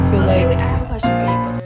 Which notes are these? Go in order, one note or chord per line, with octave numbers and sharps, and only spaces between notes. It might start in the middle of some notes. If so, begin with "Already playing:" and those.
Already playing: F1 F2 C3
E5
A#1 A#2 F3 F5
B5